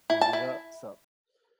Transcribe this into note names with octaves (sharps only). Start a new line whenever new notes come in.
E4
A5
E4